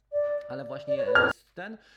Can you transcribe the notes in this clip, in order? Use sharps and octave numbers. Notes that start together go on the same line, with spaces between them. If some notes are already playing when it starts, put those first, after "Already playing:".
D5
D5
C#5
B4
A4 F6